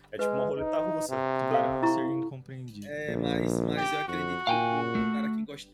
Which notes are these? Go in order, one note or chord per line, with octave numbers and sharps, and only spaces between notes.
G#3 B4
D#4
C3
A4 F5
E4 A#5 C#6
A#1
G4
F2 F#4
A#2 F5 G5 G#5
A3